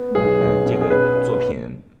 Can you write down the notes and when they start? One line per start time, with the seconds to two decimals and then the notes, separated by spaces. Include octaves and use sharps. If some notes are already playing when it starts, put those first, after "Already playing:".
Already playing: B3
0.15 B1 G#4
0.40 B1
0.65 B2
0.81 G#4
0.90 C#4 B4
1.16 C#4